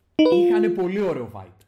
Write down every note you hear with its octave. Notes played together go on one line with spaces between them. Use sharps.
D#4
B4
F4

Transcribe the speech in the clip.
είχαν πολύ ωραίο vibe.